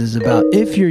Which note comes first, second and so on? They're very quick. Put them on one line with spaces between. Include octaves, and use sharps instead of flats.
A#4 C#5 B4 D#4